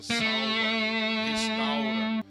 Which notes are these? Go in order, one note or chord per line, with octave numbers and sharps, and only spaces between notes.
A#3
A3